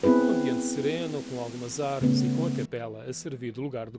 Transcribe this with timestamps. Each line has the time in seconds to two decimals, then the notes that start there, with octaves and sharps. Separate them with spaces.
0.03 B3 C4 E4 G#4 B4
2.01 C#3 A3 B3 C#4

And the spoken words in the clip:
num ambiente sereno, com algumas árvores e com a capela a servir de lugar de